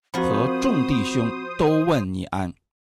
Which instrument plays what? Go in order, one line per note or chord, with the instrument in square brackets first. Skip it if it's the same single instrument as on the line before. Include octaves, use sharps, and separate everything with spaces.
[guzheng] F3 A#4 [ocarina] C4 [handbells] F#4 F#5 B5 [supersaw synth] C5 D#6